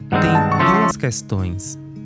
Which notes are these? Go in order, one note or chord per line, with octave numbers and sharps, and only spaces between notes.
G2 D#3 G#3 C4 F#5
A5
C#6
F3 A3 C#4 C6
C6